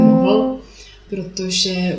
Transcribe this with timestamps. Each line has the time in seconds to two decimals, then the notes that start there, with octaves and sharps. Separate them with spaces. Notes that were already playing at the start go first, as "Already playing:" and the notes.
Already playing: C4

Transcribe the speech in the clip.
mm. mohl protože